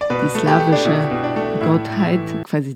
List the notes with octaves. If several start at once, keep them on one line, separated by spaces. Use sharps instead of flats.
D5
B2 B4
A3
G4
A3
D4
B2 E4
B2
D4
A3
A2 E4
A2
E4
E3